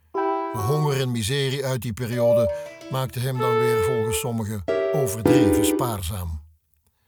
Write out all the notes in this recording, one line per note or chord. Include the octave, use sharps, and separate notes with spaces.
E4 G4 G5
F#4
D5
D#3
E4
E4
A4
G4 A#4 C#5 E5
D4 D#4 F4 G4 G#4 B4